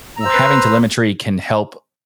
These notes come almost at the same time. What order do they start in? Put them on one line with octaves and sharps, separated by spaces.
A#5 E6 C5 C6 B4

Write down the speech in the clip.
having telemetry can help